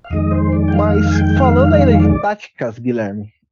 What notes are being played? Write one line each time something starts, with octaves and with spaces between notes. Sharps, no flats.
F5
F2 D#3 G#3 D#5
C5
D5
G5
F5
F5
G#5
G5
F5
D5